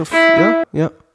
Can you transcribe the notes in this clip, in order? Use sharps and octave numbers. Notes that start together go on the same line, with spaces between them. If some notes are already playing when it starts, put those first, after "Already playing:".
E4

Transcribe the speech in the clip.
Of, ja, ja.